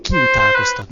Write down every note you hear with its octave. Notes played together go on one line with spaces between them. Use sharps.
C5
C5
B4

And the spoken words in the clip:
kiutálkoztad